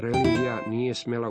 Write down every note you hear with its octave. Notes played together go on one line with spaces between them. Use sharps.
G5
E4
C5